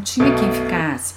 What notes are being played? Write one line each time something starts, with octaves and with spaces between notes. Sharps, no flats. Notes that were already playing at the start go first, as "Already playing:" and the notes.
B1 B2 A3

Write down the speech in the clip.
tinha quem ficasse.